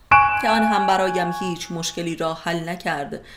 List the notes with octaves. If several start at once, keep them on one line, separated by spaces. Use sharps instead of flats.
G#5 C#6 F#6 D7 E7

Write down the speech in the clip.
که آن هم برایم هیچ مشکلی را حل نکرد